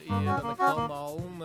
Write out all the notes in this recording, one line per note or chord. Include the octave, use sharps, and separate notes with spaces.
G2 A#3
C#4 F#4
A#3
C#4 F#4
A#3